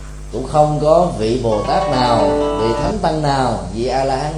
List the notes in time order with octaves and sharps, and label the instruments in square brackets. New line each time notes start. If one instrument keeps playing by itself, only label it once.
[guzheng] C#5
G3
F#4
D4
A4
G3
E4
D4
B2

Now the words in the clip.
cũng không có vị bồ tát nào, vị thánh tăng nào, vị a la hán